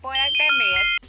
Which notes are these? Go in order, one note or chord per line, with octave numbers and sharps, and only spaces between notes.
G7
D#7
F6
C7